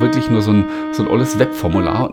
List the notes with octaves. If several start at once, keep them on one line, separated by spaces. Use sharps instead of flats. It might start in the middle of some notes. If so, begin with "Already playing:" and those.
Already playing: D#4
D#4
E4